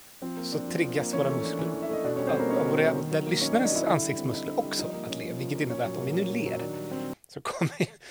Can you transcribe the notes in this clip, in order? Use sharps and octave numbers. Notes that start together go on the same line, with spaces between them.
F3 C4 C5
A#3
D4
F3
F3
A#3
E3 C#4 C#5
A3
D4
E3
E3
E5
A3 D#5
B2 D4 D5
C#4 C#5
G3
C4 C5
A#3 B3 A#4
C#4 D#4 C#5
B2
G3
D#3
F#3
A#3
C#4 D#4 C#5
D4 D5
D#3
D#4 D#5
F#3 E4 E5
D3 E4 E5
G3
C4
D#4
D3
G3
F3 D#4 D#5
A#3
C#4
F3
F3
A#3
A#2 C#4 C#5
F#3
A#3
C#4
A#2
F#3
D#3 D4 D5
G3
C4